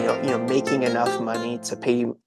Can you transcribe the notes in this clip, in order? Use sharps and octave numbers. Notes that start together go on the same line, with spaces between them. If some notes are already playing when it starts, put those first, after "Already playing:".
Already playing: A2 F3 A3 C4
A#4
G4
G4
A4
A#4
G4
F4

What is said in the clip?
you know, you know, making enough money to pay, you